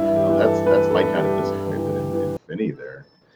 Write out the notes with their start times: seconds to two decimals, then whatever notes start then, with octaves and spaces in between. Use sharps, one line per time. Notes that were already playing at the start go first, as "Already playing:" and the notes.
Already playing: G2 E4
0.17 G4
0.29 E3
0.41 A4
0.66 E3 B4
0.91 A4
1.04 G2
1.15 G4
1.41 G2
1.76 E3
2.14 E3